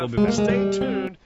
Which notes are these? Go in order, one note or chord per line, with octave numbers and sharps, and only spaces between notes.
G#3
A#3
G#3
G3
C4